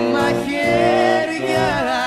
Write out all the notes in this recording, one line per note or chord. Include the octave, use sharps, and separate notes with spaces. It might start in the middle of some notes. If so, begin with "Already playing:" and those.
Already playing: A#2
A#2
C3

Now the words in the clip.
μαχαίρια